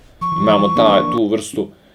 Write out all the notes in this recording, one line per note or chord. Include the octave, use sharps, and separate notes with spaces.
F3 C#6
E3
F3
A#3 D4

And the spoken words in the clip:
Imamo ta, tu vrstu